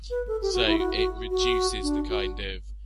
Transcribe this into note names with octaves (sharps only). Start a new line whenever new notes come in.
B4
A4
G4
F#4
E4
F#4
F#4
F#4
D4
F#4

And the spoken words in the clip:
so it reduces the kind of